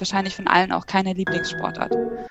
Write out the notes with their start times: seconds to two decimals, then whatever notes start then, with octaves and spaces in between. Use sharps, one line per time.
0.13 A6
1.27 E3 F#3 G#6
1.91 A3 A#3 F#4